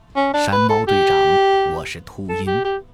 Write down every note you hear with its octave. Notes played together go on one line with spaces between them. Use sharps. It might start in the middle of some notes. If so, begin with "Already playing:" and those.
C#4
D4
B4
A4
G4
A4
G4
G4